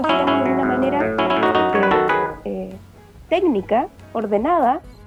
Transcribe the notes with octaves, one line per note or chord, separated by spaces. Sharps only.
D#4
F#3 C#4 E4
G#2 C#4 E4
F#3
G#2
F#3
A2
F#3 C#4 E4
C#4 E4
A2
D#4 F#4
F#2 D#4 F#4
F#2 C#5
B4
D#3 F#4 A4
F#3 G#4 B4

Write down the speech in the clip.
hacíamos de una manera eh, eh, técnica, ordenada,